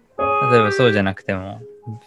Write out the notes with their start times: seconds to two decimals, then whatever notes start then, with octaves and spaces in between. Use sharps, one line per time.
0.19 G#4 C#5
0.64 G4